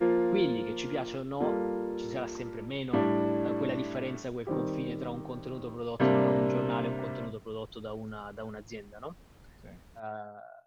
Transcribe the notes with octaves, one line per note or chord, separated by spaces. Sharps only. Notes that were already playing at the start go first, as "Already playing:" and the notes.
Already playing: F3 A#3 F4
G3 A#3 F4 A4
A2 G3 D4
D#3 G3 C4 G4
C3 G3 A#3 D4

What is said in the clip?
Quindi che ci piacciono ci sarà sempre meno eh, quella differenza, quel confine tra un contenuto prodotto da un giornale e un contenuto prodotto da, una, da un'azienda, no? Sì. Uh,